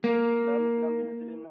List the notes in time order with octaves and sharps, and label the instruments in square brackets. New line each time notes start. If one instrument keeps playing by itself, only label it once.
[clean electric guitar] A#3